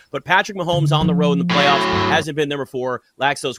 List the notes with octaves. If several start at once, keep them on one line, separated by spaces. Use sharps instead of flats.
D3
F3 A3
A2 F#3
G2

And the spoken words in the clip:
But Patrick Mahomes on the road in the playoffs hasn't been there before, lacks those